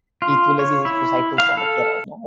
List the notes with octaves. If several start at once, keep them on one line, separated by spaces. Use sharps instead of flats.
F4
C#5
E4
F5
A4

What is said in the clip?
y tú les dices, pues ahí tú cuando quieras, ¿no?